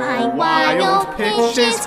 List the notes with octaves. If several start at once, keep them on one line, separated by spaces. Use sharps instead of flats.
A#3
C4
A#3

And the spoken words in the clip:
My wild wild pitches